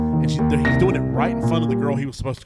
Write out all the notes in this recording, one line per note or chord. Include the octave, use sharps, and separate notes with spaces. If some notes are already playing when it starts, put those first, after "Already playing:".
Already playing: D#2
D#3
D#2
C2 A#6
C2
A#3
A#2
G3